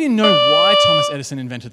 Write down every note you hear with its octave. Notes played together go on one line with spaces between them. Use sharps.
D5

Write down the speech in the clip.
you know why Thomas Edison invented